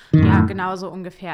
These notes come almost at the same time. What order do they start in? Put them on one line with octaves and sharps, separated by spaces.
D#3 F#2 A2